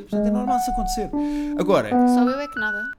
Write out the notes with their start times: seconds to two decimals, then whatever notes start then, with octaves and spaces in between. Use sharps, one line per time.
0.13 G#3
0.47 F#5
1.13 D4
1.91 B3
2.27 E6
2.57 F#6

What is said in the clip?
Portanto, é normal isso acontecer. Agora, Só eu é que nada.